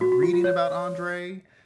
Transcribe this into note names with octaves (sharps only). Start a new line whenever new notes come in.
F#4
F#4
F4
F4
C#5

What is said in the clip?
or reading about Andre